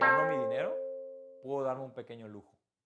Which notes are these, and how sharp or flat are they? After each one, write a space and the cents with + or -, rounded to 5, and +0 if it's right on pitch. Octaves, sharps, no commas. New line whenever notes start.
C4 +35 A4 +30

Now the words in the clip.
ganó mi dinero, puedo darme un pequeño lujo.